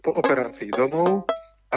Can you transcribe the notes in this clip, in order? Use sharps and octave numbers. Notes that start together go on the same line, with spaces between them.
C#4 C5 C#5
G4 C#5
F3
E5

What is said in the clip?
po operácii domov a